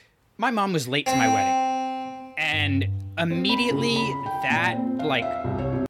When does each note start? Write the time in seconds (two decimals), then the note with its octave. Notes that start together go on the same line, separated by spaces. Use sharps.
1.06 C4
2.53 G2
3.30 C4
3.49 B5
3.71 C#3
3.96 B5
4.26 G5
4.50 A#2
4.72 C4
4.99 F5
5.22 E5
5.44 C2
5.58 C#5
5.73 C3